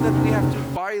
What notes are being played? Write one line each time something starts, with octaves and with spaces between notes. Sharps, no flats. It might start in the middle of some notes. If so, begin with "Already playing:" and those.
Already playing: F#1 E2 C3 D#3
F#1
C#3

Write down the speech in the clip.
that we have to buy